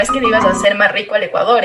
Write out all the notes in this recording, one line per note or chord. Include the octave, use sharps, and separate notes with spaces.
C4 D#6
A3 D6
B5
F#3 C6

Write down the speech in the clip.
es que te ibas a hacer más rico al Ecuador.